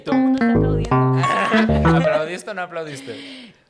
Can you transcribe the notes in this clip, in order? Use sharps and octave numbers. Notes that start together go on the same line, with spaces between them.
C4
A#3
G#1
C3
C#6
A3
D2
E3
D#5